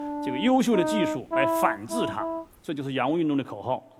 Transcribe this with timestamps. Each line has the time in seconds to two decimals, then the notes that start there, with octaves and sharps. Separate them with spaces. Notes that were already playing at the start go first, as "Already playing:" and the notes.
Already playing: D4
0.73 D#4
1.32 E4
1.90 E4
2.19 E4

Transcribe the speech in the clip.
这个优秀的技术来反制他。这就是洋务运动的口号，